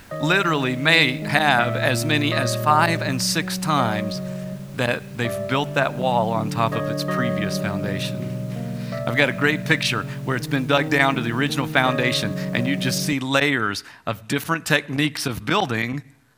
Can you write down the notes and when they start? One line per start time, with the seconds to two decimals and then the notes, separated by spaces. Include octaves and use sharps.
0.11 D#3 C#5 D#5
0.48 D#3
0.84 D#3
1.22 G#3
1.58 A#2 D5 E5
1.94 A#2
2.31 G3 C#5 D#5
2.68 G3
3.05 F#3
3.42 F#3
3.78 F#3 C#5 D#5
4.15 C#3
4.52 G3
4.88 G3
5.24 G3 D5 E5
5.62 D3
5.99 F#3
6.35 D3
6.71 D3 C#5 D#5
7.08 F#3 C#5 D#5
7.45 G3
7.83 B2
8.19 B2
8.56 A#3
8.92 C#3 D5 E5
9.29 F#3
9.65 C#3
10.03 C#3
10.40 D#3
10.76 D#3
11.13 A3
11.49 D#3
11.85 C#3 C#5 D#5
12.22 F#3
12.59 F#3
12.96 C#3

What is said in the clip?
literally may have as many as five and six times that they've built that wall on top of its previous foundation. I've got a great picture where it's been dug down to the original foundation, and you just see layers of different techniques of building